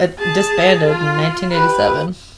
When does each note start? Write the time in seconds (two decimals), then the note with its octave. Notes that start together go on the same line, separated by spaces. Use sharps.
0.18 G#4 A5
0.87 F4
1.51 G4 B4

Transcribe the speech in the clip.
It disbanded in 1987.